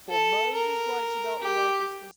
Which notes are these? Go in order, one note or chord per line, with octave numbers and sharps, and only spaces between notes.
A4
A#4
G4